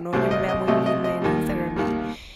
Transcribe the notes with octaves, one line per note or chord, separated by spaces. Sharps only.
C2 C3 F#3 A3 C5
D#5
D#5
C2 C3 F#3 A3 D#5
D#5
D#5
D#2 D#3 G3
D#2 D#3 G3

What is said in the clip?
no, yo me vea muy linda en Instagram y,